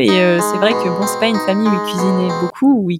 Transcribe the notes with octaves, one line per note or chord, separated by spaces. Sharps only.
D#4
G#3
B2
C4
D#4
G#3
B2
C4